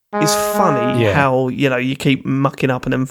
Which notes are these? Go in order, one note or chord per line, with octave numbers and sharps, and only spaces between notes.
G#3
G#3